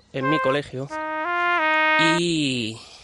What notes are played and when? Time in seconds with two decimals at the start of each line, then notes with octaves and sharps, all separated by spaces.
0.23 C5
0.91 D#4
1.25 F4
1.59 D#4